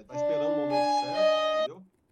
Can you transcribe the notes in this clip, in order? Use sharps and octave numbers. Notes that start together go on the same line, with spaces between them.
D4
G#5
D#5